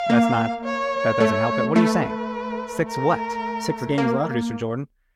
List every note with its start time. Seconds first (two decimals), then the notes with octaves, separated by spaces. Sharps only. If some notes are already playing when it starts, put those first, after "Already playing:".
Already playing: F5
0.10 A#3
0.65 C#5
1.20 A3
1.76 A3 B4
2.86 A#4
3.98 A#3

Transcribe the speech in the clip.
That's not. That doesn't help it. What are you saying? Six what? Six games left. Producer Jordan.